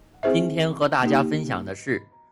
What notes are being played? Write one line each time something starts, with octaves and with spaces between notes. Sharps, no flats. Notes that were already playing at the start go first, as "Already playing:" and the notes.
C4 E4 G#4 C5 E5
A#3 D#4 G4